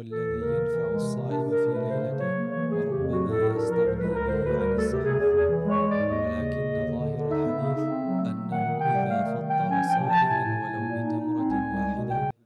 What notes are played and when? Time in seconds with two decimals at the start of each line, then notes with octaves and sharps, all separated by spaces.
0.10 E3 A4
0.25 D#2
0.40 C#3 A#4
0.55 E3
0.70 E3
0.85 G#3
0.99 C3
1.14 C3
1.29 D4 A#4
1.45 D4 A#4
1.59 B2
1.69 A3 B4
1.90 C#3 C5
2.04 C#3
2.19 F#3 C#5
2.35 A#3
2.50 E3 C#5
2.65 A3 G#4
2.80 C#3
2.89 G4
2.94 F2
3.09 F#3 F#4
3.25 A2 A4
3.39 A2
3.49 A#4
3.55 D4
3.69 F3 A#4
3.84 C#2 C5
3.99 C#2 B4
4.15 C#2 A#4
4.29 D3 C5
4.44 D2 B4
4.59 G3 A#4
4.74 D2 A4
4.89 C3 G4
5.05 C3 G#4
5.19 E2 G#4
5.34 E2 G#4
5.49 E3
5.64 G#3
5.70 C#5
5.79 G#3
5.89 G#2 D5
6.09 D#2 D#5
6.24 D#2
6.39 C#3
6.55 C#3
6.70 D#2
6.85 D3
6.99 D3
7.14 D3
7.29 D#4 E5
7.44 B3
7.59 C#3
7.74 D#4
7.89 C4
8.05 F#3
8.19 A3
8.34 F#3
8.49 D#3 F#5
8.65 D#3
8.79 C3 G5
8.94 G3
9.09 A3 F5
9.25 D#3
9.40 D#3
9.49 G5
9.55 F#3
9.69 C#4 G#5
9.84 F3
9.89 G5
9.99 C3
10.09 A5
10.14 C3
10.29 A2 G#5
10.44 A2
10.60 A2
10.75 A#3
10.89 A#2
11.04 D#4
11.19 D#4
11.34 C4
11.49 C2 G#5
11.65 C2
11.80 G#3
11.95 B2
12.10 C#3 G5